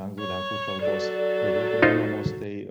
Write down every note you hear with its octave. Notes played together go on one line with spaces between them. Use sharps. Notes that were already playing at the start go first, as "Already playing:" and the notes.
C#5
F#3 A4 D5
D#4 F4 C5